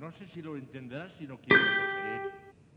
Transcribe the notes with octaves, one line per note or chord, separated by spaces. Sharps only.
G4 G6